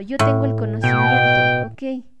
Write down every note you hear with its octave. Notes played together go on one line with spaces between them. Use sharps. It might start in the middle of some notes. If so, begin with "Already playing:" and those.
A2
B2 G5